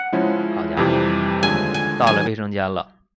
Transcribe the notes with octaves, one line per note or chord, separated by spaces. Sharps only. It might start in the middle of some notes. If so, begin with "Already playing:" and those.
Already playing: F#5
C#3 F3 G#3 C#4 E4
F2 C3 E3 G3
D#2 D3 F3 G#3 G#5
G#5
D#3 F#3 G#5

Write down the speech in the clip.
好家伙，到了卫生间了